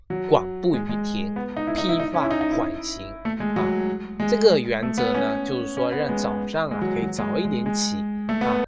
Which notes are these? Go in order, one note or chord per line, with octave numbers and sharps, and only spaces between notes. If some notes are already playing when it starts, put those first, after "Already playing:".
F#3
G#3
G#3
B3
D#4
E4
D#4
E4
D#4
C#4
E4
D#4
D#4
E4
A3
G#3
F#3
G#3
A3
B3
C#4
C#4
B3
G#3
G#3
F#3
F#3
G#3
G#3
G#3
A3
B3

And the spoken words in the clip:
广步于庭，披发缓行”。啊，这个原则呢，就是说让早上啊可以早一点起啊。